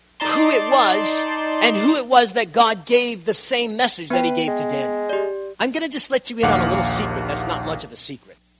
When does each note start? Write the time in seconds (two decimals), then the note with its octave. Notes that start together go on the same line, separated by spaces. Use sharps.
0.20 D#4 D5 A5 C6
4.10 B3 B4 G5
4.48 G#3
5.10 G4 D5
6.43 A#1 D#2 F5 F#5 D6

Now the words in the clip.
who it was and who it was that God gave the same message that He gave to Daniel. I'm going to just let you in on a little secret that's not much of a secret